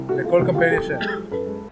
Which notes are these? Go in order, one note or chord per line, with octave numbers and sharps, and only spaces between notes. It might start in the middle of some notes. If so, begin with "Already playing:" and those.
Already playing: C2
A3 F#4
A3 F4
C2 F#4
C2 F4 G4
A3 G4 A4
F#3
G#3
F3
F#2 A4 B4
G#3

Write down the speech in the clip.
לכל קמפיין יש שם.